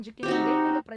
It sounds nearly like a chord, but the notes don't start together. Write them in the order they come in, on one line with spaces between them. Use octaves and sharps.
G4 C4 F#4 D#4